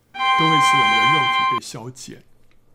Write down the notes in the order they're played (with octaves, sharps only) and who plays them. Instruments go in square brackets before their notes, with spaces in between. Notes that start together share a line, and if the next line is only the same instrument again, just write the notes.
[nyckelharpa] G5 C6